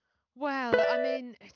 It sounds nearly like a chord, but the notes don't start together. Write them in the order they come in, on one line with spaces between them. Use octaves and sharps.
B4 E5 D5